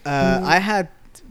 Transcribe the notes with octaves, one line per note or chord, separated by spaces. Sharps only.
F#3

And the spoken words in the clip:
Uh, I had